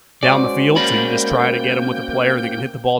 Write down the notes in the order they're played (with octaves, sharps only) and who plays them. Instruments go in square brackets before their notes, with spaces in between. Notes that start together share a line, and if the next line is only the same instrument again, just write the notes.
[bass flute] G#3 [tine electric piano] C#4 F#4 C5 [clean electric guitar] D5
[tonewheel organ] A#3 G5 G6 [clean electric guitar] A#4 D5 B5